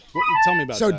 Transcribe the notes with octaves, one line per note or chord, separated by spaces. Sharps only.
B5
D#6
B5
A5